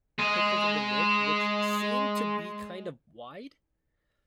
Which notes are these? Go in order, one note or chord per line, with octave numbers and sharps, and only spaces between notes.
G#3 D#5